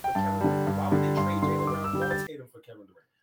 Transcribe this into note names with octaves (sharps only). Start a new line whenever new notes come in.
G5
G2 A5
D3 G3
G2
D3 G3
G2 C6
D3 G3 C6
C6
G2 D6
E6
D3 G3
G6
A6